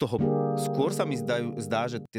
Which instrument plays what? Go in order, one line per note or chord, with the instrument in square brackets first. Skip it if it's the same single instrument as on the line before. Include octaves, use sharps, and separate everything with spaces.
[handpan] D3 G3 A#3 G4 G#4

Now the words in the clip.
toho skôr sa mi zdajú, zdá, že tie